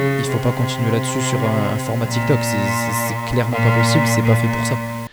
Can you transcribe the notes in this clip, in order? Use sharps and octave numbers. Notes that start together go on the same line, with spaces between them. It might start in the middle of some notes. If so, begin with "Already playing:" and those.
Already playing: C#3
C3
A#2
A#2
A#2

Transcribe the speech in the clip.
il faut pas continuer là-dessus sur un, format TikTok. C'est clairement pas possible, c'est pas fait pour ça.